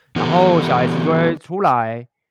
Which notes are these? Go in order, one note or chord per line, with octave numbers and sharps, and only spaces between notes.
E3 B3 F#4 G4 A4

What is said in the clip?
然后小孩子就会出来，